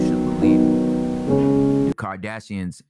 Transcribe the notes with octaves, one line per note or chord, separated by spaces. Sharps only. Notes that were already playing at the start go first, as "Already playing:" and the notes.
Already playing: D#3 F#3 B3 D#4
D#3 F#3 B3 D#4
C#3 G#3 C#4